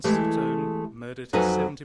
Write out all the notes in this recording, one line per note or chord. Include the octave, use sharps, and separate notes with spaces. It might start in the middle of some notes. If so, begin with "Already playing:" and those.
E3 G#3 A3 G4
F2 F#3 D#4 A4 B4 G#5